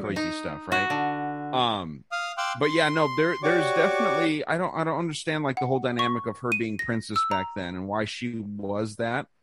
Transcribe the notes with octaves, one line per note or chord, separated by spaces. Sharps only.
D#4
F#4
D3
F5 D#6 F6
F5 G5 C6 D6 E6 F#6
C6
F#4 G4 C#5 D5 C#6 D6
F#5
C#6
D#7
A#6
E6
A#5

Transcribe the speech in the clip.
crazy stuff, right? Um, but yeah, no, there there's definitely I don't I don't understand like the whole dynamic of her being princess back then and why she was that